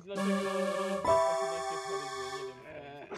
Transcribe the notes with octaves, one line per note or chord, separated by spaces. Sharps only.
G3 C#5 D5
G4 E5 B5 C#6 A6